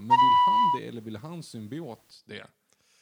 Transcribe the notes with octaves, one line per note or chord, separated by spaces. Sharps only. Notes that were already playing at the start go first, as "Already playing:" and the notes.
A#5
B5